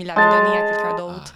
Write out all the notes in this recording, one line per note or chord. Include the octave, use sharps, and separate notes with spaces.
G#3 A5